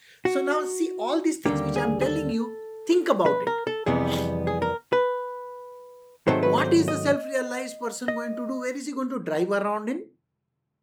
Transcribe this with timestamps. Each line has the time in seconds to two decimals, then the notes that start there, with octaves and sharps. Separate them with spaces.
0.25 F#4
1.45 D#2 D3 G3 A#3 G4
1.76 G#4
2.01 G#4
2.06 A4
3.26 B4
3.47 A#4
3.67 A4
3.86 F2 C3 E3 G3 B3 G#4
4.47 G#4
4.62 A#4
4.93 B4
6.27 G#2 D#3 F#3 A3 C4 C5
6.43 B4
6.58 C5
6.88 D#5
8.08 D#5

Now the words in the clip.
So, now see all these things which I'm telling you, think about it. What is the self realized person going to do? Where is he going to drive around in?